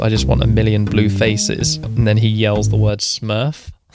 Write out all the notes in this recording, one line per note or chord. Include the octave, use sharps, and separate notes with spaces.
C2
G2
G#3
D#3
A2
G#1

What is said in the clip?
I just want a million blue faces." And then he yells the word Smurf,